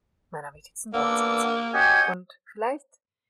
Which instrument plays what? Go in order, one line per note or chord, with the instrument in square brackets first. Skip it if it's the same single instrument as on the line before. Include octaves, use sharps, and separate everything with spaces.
[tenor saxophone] A#3 [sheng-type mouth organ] B3 D4 [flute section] E6
[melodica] C#4 D#5 G#5 [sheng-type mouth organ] F#4 G4 [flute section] F#5 G6 G#6